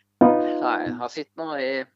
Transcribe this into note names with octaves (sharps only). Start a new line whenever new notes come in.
B3 D#4 F4